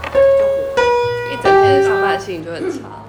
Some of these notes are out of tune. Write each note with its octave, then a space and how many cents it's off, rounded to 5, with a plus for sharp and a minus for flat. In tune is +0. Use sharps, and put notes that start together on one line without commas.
C#5 -25
B4 -40
G4 -10